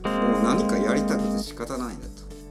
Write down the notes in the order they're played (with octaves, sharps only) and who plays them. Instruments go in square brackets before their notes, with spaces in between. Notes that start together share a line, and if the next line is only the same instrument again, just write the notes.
[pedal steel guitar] G#3 A#3 C4